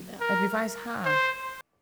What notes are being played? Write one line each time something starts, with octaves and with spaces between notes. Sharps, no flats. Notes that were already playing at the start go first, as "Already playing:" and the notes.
A#4
C5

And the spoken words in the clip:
Mm, ja. At vi faktisk har,